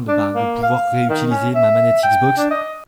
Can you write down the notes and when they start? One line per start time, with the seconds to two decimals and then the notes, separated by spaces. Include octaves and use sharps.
0.08 D4
0.34 A#3
0.63 F5
1.09 D#3
1.31 C#4
1.55 E5
2.03 G5
2.37 D4
2.51 D#5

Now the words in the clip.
de, bah, de pouvoir réutiliser ma manette Xbox